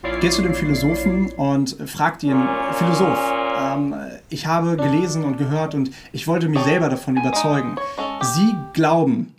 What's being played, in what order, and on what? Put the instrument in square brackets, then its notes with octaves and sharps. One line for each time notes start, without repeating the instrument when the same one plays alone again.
[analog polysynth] A#1 E4 F4 C#5 D5 C7
[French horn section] D#2 A#2 C#4
[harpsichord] D4 A4
[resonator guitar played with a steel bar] G#4 [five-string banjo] C#5 G5 A5
[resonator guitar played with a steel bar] G#5
[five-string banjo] G#3 D#4
C#5
G#3 C#4 A4
G4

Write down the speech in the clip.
geht zu dem Philosophen und fragt ihn, Philosoph, ähm, ich habe gelesen und gehört und ich wollte mich selber davon überzeugen. Sie glauben,